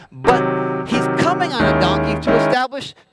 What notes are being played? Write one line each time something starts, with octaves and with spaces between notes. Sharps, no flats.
C3 D#3 F#3
C3 D#3 F#3
D#2 D#3 G#3 C#4 E4
D#3 G#3 C#4 E4